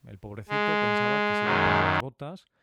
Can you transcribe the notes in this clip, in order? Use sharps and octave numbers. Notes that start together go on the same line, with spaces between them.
G#3
F#2 D#3